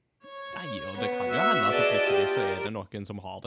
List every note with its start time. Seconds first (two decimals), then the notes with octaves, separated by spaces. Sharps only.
0.25 C#5
0.95 B3
1.26 F#4 E5
1.70 G#4 D5 D#5 A5
2.03 F4 G4
2.36 A#4